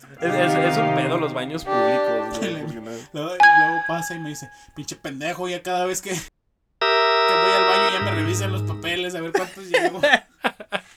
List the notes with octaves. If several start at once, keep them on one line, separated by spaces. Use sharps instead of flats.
C3 D#3 D#4 G4 F5
D4 G4
G#5 G#6
G4 A#4 E5 A#5 D#6 E6
G#2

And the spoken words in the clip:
Es, es, es un pedo los baños públicos, güey. No- Luego, luego pasa y me dice, pinche pendejo, ya cada vez que, que voy al baño ya me revisan los papeles a ver cuántos llevo.